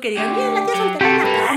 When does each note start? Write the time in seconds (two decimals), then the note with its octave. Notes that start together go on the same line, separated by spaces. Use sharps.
0.17 D2 G4
0.74 F#3
1.01 C3 F#4 G4 A4
1.23 G2 A#3 B4